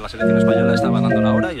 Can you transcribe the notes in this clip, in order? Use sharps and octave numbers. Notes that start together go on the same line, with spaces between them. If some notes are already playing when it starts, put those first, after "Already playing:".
A#2 F#3 A3 A#4 C#5
A2 F#3 A#3
C3 F#3 A#3
A2 A3 C5 D#5